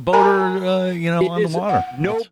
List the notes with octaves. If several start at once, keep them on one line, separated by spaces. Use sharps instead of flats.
A#4 G#5 A#5 B5
F#5